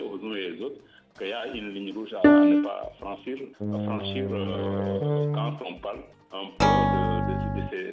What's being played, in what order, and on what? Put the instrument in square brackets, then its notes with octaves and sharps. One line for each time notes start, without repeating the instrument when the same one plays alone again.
[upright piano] D4
[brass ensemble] G#2
G2
G2
D3
[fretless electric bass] G1 [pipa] D#3 G3 C#4